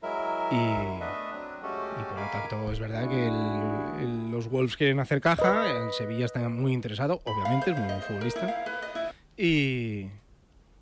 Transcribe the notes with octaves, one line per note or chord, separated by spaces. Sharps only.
F#3 G#3 E4 A#4 E5
A3 B3 D4 B4 D#5 E5
F#3 C4 D4
G#3 A3 C#4 F#4 G4 A4
G#3 A#4 F5 G#5 B5 D6
A3 D4 E4 F#4 G#4
B4 D#5
B5
F5
C5
F5
D#5
C5
A#4
E4
F5
B4
D#5
E4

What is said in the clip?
y, y por lo tanto es verdad que el- el- los Wolves quieren hacer caja, el Sevilla está muy interesado, obviamente, es muy buen futbolista, y,